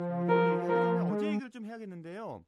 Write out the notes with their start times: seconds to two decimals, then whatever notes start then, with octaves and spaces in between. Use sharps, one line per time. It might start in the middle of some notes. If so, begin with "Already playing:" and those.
Already playing: F3
0.29 A#4
0.69 A#4
1.10 G#3